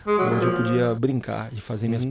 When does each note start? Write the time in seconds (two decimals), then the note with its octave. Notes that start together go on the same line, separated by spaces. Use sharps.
0.07 G#3
0.18 F#3
0.30 A#2
0.42 F3